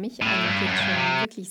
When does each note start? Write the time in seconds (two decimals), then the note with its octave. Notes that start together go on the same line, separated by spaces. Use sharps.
0.22 A2
0.44 G2
0.67 F#2
0.81 G2
0.95 C3